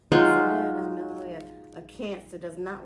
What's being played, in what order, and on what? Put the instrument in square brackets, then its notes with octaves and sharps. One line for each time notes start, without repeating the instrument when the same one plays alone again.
[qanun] F#3 G#3 D#4 F4